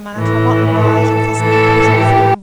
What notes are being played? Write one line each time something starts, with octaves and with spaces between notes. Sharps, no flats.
A2 E3
A4
A2 E3 A4
G4